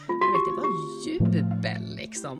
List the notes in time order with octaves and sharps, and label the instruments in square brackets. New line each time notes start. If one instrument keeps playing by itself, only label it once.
[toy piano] F4
F#4
G4
G4
[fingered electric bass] A2 F3 A3